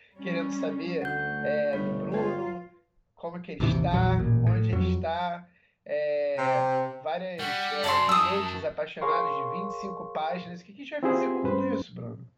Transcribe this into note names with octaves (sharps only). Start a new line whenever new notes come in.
G3 C#4
D2 A3 F#5 G6
G1 G3 D4 C#5
F4 B4 G5
A1 D#2 C3 E3
A#1 E2 F#3
A1 A#2
A2
F2 F#3
C3
G3 F#5
F#2 D5 A5 C6
D#6 E6
G#4 A#4 C#5 F5 C6 C#6
C4 E4 F4 G4 G#4 C5
G2 C#4 B4 C5